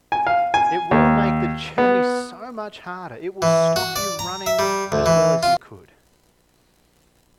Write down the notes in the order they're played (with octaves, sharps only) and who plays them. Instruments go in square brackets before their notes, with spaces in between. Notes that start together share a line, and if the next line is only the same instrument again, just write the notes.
[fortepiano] G#5
F5
G#5
D#2
B3
[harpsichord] E3
F#4
D5
A#5
E5
G3
D2
E3
F4